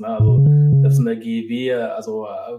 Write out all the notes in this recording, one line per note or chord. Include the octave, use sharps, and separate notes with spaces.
A2
B2
C#3
D3
C#3